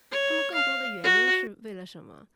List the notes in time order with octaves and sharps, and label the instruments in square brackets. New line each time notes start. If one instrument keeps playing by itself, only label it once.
[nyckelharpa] C#5
F5
F#4